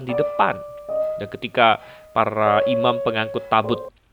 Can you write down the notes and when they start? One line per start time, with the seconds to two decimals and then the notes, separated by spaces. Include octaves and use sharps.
0.09 D5
0.89 D#5
2.46 C#5
3.64 C5